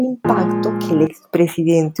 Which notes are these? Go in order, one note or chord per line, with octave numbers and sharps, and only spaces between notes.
A#2 F3 G#3